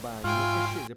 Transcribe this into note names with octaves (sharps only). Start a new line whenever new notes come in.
G#2 E4 F4 C#5 G5 G#5 C6